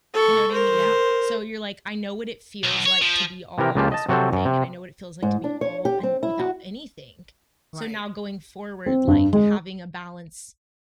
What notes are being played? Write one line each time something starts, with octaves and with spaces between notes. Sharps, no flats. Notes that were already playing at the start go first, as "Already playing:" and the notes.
A4 C#6
A#4 C5
B1
C#5
F3
C3 E3 G4 A#4
C#2 C#3 A#3 F4 G4 A5
D#5 A5
C3 F#3 F#4 A4 C5
F#2
C3
G#2
D4
C#5
G4
C4
E4
F#4
C4
G2
G#3